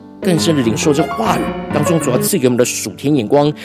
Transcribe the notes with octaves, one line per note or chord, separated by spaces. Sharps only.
G#3
G#2
F2
G#4
F5
C#6
A#1
F#3
G#2
C#5
D3
G#3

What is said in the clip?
更深的领受这话语当中主要赐给我们的属天眼光。